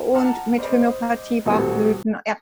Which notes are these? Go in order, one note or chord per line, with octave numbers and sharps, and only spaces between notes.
F#5 A5 A#5 F6
C5 D5 D#5 B5
D#1 A1 G3 C4 F#4 A4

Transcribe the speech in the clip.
und mit Homöopathie, Bachblüten,